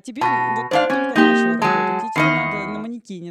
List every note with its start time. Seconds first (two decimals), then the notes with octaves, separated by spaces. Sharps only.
0.21 B2 A5 C#6 A#6
0.71 G#2 D4 C5 F5
0.90 C4 C#4
1.16 A#3 D#4 G4 G6 A#6
1.62 F#3 G#3 A5
2.16 E2 D#3 D#5 C7 C#7